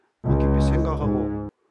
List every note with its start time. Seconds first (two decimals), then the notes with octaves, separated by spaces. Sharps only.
0.24 C#2
1.01 G#2